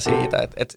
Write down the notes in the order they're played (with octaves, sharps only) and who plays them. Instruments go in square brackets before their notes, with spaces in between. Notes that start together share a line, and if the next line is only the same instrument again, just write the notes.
[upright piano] C3 F#4 A4